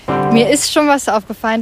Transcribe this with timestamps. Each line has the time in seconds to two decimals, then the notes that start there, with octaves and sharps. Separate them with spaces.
0.08 D3 G3 C4 G5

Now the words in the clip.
Mir ist schon was aufgefallen.